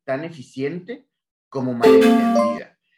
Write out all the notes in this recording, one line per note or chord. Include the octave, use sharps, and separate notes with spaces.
C4 G4 A4
A#3
D5 C6